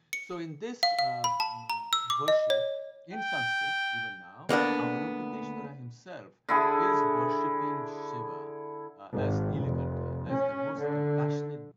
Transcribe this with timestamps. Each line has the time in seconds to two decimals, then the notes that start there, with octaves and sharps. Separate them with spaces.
0.13 C#7
0.83 F5
0.99 F5
1.24 B5
1.40 A5
1.70 A#5
1.93 E6
2.10 D6
2.28 D#5
2.50 C#5
3.13 G5
4.49 D2 A#3 B3 D4
6.49 D3 E4 G#4
9.14 G#1
9.61 F1
10.31 C#4
10.82 D3